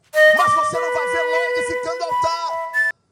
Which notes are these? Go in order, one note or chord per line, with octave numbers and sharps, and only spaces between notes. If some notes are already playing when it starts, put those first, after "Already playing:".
D#5
D6
B4
B5
E5
A6